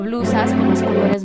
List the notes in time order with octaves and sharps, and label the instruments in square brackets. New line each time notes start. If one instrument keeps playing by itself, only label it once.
[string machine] G2 F#3 A3 C4